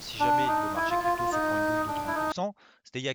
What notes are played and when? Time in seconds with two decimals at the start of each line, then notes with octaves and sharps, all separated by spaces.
0.20 D4
0.48 D#4
0.76 E4
0.90 F4
1.04 F4
1.18 F4
1.32 D#4
1.88 D4
2.07 E4
2.15 D#4